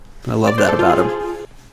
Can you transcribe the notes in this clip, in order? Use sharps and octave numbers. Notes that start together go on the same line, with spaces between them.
D5
C5
A4
F4
G#4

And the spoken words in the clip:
I love that about him.